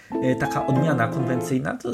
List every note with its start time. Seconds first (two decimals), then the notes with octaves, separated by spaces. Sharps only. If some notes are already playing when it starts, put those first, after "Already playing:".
0.10 A3 C4 E4 A4 A5
0.44 G#5
0.60 E5
0.69 D5
0.76 E3 B3 D4 G#4 C5
1.12 E4
1.19 F4
1.27 G#4
1.35 A4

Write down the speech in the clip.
taka odmiana konwencyjna